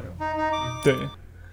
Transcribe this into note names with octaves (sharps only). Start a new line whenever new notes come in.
D#4
D#4
D6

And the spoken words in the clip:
这种对，